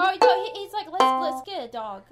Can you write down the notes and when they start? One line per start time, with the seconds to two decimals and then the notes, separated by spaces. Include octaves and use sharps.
0.22 B4 A5
1.00 C4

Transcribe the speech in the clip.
Oh no, he, he's like, let's let's get a dog.